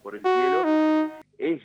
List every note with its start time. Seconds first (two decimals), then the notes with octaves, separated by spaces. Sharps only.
0.25 F#4
0.64 D#4